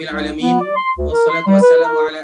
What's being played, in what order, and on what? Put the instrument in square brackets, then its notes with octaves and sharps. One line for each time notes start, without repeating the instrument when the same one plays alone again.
[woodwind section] C2
B3
D5
C6
D2
A#4
C6
G3
B4
A#4